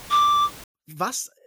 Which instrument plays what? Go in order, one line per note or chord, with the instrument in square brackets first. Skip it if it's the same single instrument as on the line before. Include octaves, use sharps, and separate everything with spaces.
[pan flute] D6